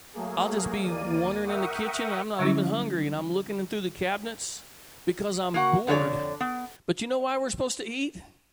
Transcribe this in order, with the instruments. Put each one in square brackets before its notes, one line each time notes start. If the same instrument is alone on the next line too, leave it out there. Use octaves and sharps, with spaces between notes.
[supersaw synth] F#3 A3 A#3 G#4
D#2 A#3 D5 D#7
A#4 E5 F#5 G5 C#6 D#6
[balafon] D3 F#3 G3 C#4 E4
[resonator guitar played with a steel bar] A#3 F#4 F#5
F2 D3 G#3 C#5 D5
B3